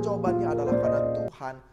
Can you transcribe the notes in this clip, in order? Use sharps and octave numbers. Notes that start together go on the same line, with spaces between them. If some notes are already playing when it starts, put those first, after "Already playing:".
Already playing: A#2 F3 F4 G4 G#4
A#2 F4
A#4
C5
A#2 D5
D#5
D5